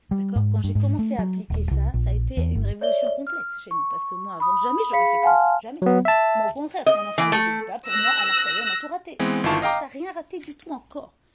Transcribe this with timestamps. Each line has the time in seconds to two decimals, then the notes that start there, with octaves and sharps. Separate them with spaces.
0.11 G3
0.36 G#2
0.64 G2
0.75 G#2
0.99 A3
1.19 F#3
1.50 D#1
1.71 C2
1.94 A#1
2.37 E2
2.55 G1
2.81 C#5 D5 E5 G7
3.27 F6
3.71 C#6
4.40 B5 D#6
4.92 G#4 F5 B5 B6 C#7
5.23 F5 F#5 G#5 A5 C6 F6
5.82 F#3 B3
6.05 E5 A5
6.86 D#5
7.18 E3
7.32 A3
7.87 E6 F#6 A#6
9.19 E3 G#3 B3 C4
9.44 G1 D#3 E4 F4 A5 C#6
9.62 D#5 F5 G5 A#5 D6